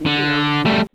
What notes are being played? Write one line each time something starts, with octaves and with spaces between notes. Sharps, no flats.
D3
G3 A3